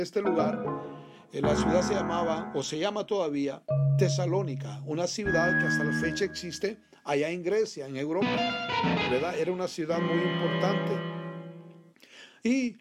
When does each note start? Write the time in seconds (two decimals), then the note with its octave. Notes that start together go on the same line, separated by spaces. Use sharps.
0.25 A3 D#4 A4 B4 F#5
0.39 C#3 F3 G#3 A#3 G#4
0.53 B4
0.65 D3 C#4 F4
1.43 D2 B2 G#3
3.68 C#3 D#5
5.26 D#2 G#6
8.22 B1 B3
8.38 F5
8.50 F5
8.70 A#4 B4
8.84 F2 D3
8.97 G#4 B4
9.91 E3 F3 G3 C#4